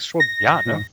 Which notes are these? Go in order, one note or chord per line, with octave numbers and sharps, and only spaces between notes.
A#6